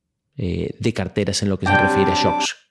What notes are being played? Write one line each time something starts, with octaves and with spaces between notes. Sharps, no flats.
C3 F#3 G3 D4 G5 D6